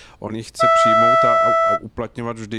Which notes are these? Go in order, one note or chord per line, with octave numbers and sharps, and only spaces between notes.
E5